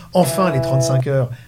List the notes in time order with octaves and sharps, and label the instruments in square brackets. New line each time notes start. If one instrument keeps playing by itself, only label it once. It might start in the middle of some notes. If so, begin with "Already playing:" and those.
[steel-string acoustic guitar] E3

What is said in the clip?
Enfin, les 35 heures